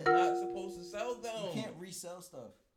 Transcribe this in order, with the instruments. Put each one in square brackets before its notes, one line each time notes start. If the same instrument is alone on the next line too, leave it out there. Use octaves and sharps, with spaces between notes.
[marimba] F4 A#4 F#5 E6 F6